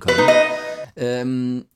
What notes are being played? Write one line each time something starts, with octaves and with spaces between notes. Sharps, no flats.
B4
D#4
D#5